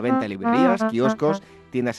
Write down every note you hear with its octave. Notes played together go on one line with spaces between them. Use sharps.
C4
A#3
C4
A#3
A3
A3
G3